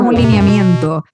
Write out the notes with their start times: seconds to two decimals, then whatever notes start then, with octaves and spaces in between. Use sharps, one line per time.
0.16 F2
0.24 C3
0.32 G2
0.40 F#2
0.48 B2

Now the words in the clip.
un lineamiento.